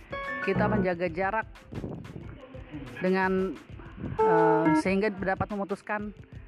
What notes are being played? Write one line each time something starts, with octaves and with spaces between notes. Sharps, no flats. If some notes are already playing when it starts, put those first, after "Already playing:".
C#5
A6
F#6
B1
A#3
A4
D#4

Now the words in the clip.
Kita menjaga jarak dengan uh, sehingga dapat memutuskan